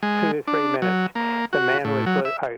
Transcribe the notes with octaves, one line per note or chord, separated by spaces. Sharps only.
G#3
D4
F#3
A#3
F#4
A2
F#3
E5